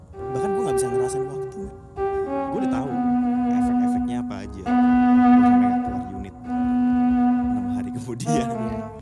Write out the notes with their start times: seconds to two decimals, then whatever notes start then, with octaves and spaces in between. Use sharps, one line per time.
0.18 G4
1.97 G4
2.27 C#4
2.57 C4
2.88 B3
4.66 B3
6.47 B3
8.26 A#3
8.56 A3